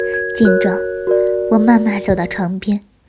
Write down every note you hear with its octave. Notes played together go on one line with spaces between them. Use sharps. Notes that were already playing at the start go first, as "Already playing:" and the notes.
Already playing: F#4 A#4 C#5 G#6
G#6
F#4 A#4 C#5 F#6
F#4 A#4 D5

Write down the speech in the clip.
见状，我慢慢走到床边，